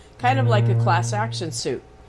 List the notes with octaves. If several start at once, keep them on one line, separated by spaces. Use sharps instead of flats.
A#2